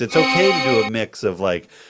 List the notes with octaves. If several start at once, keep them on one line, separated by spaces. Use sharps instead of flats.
C4 D#6 C#7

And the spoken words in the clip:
It's okay to do a mix of like